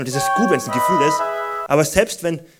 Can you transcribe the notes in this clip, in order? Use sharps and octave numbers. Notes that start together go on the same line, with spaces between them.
C#5 G5
B4 D#5 E5 B5
G#4 B4 E5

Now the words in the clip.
Und es ist gut, wenn es ein Gefühl ist. Aber selbst wenn